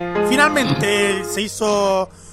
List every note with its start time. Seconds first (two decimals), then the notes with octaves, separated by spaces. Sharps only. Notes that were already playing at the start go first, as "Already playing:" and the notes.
Already playing: F3 F4
0.15 G#3 G#4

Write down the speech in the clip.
Finalmente se hizo